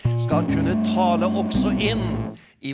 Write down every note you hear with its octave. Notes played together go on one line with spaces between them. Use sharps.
A#2
A2 F3 D4
D#2 A2 G#3 C#4
G2 A3
B1 G3 B3 C4
A#1 A2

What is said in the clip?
skal kunne tale også inn i